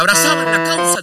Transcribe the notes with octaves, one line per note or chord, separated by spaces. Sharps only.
E3
E3
F3